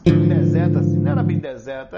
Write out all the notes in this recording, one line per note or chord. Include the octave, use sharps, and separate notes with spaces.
G#2 D3 E3 F3